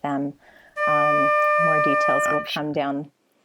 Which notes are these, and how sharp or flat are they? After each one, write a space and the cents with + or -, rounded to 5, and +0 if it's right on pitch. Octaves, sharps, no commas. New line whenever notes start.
D5 +35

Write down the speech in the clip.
them. Um, more details will come down